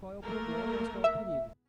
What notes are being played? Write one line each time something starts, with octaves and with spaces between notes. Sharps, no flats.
A3 A#3 A#4
E5